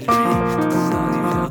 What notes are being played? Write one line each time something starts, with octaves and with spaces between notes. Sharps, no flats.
A#3 D6
F3
A#3
D#4
F3
F3
A#3
F3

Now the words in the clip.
lui. Dans la rivière